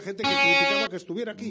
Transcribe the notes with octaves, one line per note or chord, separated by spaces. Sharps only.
C#4